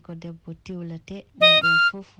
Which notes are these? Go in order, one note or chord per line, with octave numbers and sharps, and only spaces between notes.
D#5
F6